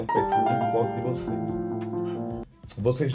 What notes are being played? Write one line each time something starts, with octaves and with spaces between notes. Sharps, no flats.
A#5
G3 A5
G5
A2
F5
A2 F5
G3
F3
A2
F3
A2
F3
A#2